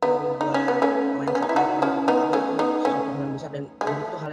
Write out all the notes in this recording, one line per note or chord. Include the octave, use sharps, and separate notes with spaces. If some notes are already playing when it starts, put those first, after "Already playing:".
B3 D#4
D#4
C#4
B3
A3 C#4
B3
C#4
D#4
E4
D#4 F#4
C#4 E4
B3 D#4
A3 C#4
B3 D#4
A3 C#4
G#3
A3